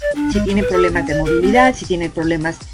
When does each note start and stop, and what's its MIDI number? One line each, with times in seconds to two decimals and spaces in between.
0.02 0.11 74
0.15 0.33 62
0.33 0.46 56
0.47 0.56 55
0.60 0.71 71
0.73 0.88 69
0.93 1.07 61
1.10 1.20 74
1.25 1.41 70
1.42 1.52 60
1.54 1.66 74